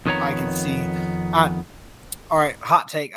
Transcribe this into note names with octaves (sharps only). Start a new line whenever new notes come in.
F2 D#3 G#3 B3 C#5 A#5